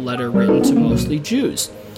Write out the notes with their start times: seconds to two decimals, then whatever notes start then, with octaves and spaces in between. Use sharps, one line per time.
0.15 F#5 D#6
0.34 G3 A#4 D5 E6 F6
0.48 D#4 F4 A4 B4 D5 D#5
0.61 B3 C#4
0.76 D#3 A#3
0.88 C2 A#2 F#3 D#7